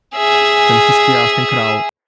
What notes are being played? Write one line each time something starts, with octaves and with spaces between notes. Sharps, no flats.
G#4 E5